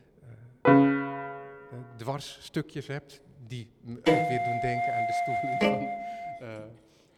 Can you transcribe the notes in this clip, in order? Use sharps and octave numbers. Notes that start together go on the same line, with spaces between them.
C#3 B4
D#3 E3 E4 F5
G#3 C4 D4